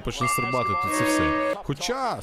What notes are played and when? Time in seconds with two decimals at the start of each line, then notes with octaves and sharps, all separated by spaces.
0.21 D6 C7 F7
0.87 D#4 B4 C#5